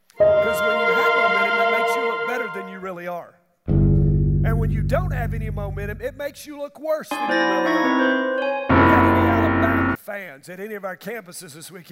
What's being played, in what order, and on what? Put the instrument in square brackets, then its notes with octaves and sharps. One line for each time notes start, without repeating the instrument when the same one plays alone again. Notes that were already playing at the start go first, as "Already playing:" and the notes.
[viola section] A#4 F5 C6 [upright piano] D#5
[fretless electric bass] G1 E2
[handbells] D4 D5 G#5 C6
B3 E4 C5 D5 A6 A#6
D#4 E4 E5 C#6 G#6 A#6
C4 B4
C5 C6
C#5 G#5
[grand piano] F#1 F2 C3 E4